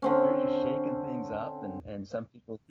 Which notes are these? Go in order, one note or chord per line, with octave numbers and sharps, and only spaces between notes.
D3 C4 C#4